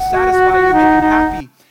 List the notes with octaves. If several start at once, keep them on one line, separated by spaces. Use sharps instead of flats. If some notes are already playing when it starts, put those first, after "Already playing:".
Already playing: F#5
F#4
F#4
F#4
D#4
D#4